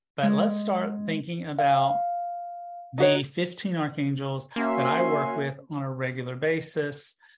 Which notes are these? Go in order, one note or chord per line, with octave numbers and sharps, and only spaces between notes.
G#3
F5
D#4 F#4 C#5
A#3 C#4 F#4 E5 G#5 C6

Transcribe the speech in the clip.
But let's start thinking about the 15 archangels that I work with on a regular basis.